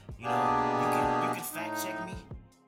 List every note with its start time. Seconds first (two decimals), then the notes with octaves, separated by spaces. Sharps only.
0.24 B2 A#3 B3 D4 G4 G#4
1.53 A2 D#4